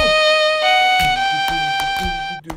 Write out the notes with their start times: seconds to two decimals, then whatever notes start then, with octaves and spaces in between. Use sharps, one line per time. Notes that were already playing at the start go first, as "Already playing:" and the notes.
Already playing: D#5
0.63 F#5
1.18 G5